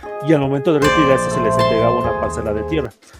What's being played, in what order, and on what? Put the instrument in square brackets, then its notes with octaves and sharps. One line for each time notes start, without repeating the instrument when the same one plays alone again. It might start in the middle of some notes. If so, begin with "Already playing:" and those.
[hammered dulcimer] G#4 D#5
[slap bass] A#1 A#2 [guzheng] C5 D5
[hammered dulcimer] A3 C5
[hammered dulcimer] C5 [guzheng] A5 C6
[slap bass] D#2 [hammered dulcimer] G#4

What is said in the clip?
y al momento de retirarse se les entregaba una parcela de tierra.